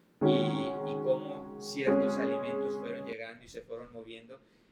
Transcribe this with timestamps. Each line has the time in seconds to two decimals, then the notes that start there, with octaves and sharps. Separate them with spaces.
0.21 D#3 G#3 C#4 F#4
1.87 G#3 C#4 G#4